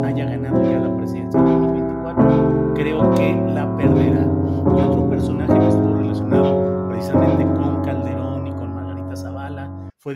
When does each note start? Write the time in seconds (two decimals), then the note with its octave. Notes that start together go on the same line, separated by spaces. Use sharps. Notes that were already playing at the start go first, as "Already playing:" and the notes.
Already playing: E1 E2 C#3 E3 C4
0.51 A2 F#3 C4 E4
1.34 C2 C3 E3
2.17 C2 C3 D#3 A3 C4
2.99 A2 F#3 C4
3.82 F#1 E2 C3 D#3
4.65 E1 D#2 C#3 F#3
5.48 G#2 E3 C4 D#4 F#4
6.31 F#2 C#3 F#3
7.14 F#1 F#2 E3 C4 D#4